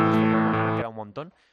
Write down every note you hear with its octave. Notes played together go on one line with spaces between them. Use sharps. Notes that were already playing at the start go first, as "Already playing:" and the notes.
Already playing: A2 E3 E6
A3
A2
A2